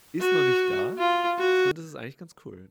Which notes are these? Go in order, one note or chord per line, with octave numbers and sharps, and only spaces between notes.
F#4
F4
F#4